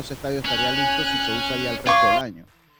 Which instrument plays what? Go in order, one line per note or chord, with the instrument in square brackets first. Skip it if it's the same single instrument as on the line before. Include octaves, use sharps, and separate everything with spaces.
[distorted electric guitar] C#4 [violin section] G#5 F#6
[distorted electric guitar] F4 [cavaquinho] C#5 C#6 D6 [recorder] F5